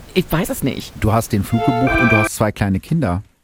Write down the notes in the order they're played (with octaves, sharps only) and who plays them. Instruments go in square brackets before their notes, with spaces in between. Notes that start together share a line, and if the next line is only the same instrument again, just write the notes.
[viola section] A4 F5
[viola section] E4 C5 [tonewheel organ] G5 D6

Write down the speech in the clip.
Ich weiß es nicht. Du hast den Flug gebucht und du hast zwei kleine Kinder